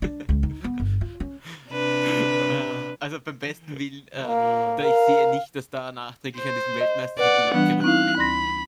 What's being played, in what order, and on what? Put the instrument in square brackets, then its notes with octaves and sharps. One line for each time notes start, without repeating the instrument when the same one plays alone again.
[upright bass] D4
C#2
D#4
B3
G1
F4
C#4
[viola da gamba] C3 D4 B4
[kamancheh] A#3
[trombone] A#4 [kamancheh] F5
[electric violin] C5
[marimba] D#5
[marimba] B4 [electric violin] D5 F#5
[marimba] E3 G3 D4 [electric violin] B3 F#5
[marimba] C4 D#4 E4 [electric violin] F5 F#6
[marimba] D2 C6 A#6 [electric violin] B5